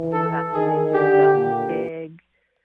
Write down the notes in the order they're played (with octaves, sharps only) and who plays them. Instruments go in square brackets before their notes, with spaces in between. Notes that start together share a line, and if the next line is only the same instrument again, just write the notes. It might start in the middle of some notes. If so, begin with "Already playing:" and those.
Already playing: [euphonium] E3
[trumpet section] A4
[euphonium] D#3 [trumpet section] G#4
[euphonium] D3 [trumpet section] G4
[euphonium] A#2